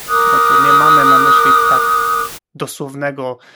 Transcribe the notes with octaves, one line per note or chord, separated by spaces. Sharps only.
A#4 D6 D#6 F#6